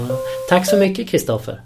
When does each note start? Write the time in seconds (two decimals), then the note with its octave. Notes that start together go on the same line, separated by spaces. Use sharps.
0.10 C5
0.68 D5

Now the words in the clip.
Ja. Tack så mycket Kristoffer.